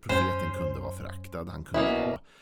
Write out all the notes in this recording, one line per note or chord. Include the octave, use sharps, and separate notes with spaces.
F#2 C#4 C5
B2 A#3 C#4 E4 D#6